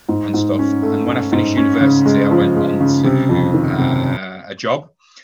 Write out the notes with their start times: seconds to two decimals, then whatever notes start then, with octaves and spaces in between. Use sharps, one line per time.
0.09 G#2
0.34 G#2
0.59 C#4
0.82 A3
1.07 C#4
1.32 G#2
1.57 C#4
1.81 C#3
2.05 G#3
2.31 F3
2.56 G#3
2.80 C#3
3.04 C3
3.29 F2
3.54 D#3
3.78 C3